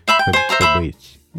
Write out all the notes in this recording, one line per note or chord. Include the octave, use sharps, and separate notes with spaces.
C5 E5 B5 C6
G5
C5 G#5
C5 E5 A#5 C6
C5 E5 B5